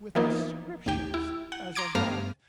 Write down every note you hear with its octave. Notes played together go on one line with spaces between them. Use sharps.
E3 F3 A#3 B3 D#4
A1 D#2 G4 G5
E4
F#5
A#5 C6 D6 G#6 D7
G2 A3 B3 F5 A#5 F6